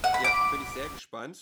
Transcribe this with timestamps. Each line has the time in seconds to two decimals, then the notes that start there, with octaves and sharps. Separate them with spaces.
0.04 F#5
0.14 B5
0.24 D6